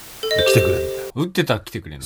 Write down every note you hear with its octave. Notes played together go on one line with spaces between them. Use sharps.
A4
D#5
C5
G4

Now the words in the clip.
で、来てくれんのよ。売ってたら来てくれんの？